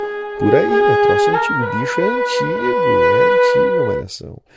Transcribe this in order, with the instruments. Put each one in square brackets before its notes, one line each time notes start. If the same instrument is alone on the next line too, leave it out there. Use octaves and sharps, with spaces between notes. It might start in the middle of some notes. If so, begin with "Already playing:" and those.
Already playing: [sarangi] G#4
G#4
G#4
A#4
B4
B4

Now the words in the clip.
por aí, é troço antigo. O bicho é antigo, é antigo a Malhação.